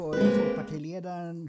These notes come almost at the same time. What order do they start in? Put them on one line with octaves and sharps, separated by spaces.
B4 C4 G#3 A#3